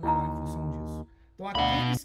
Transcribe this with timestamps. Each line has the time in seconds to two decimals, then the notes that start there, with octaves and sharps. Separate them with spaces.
0.03 D#2 E4 A#5
1.55 D2 B2 F5 F#5 B5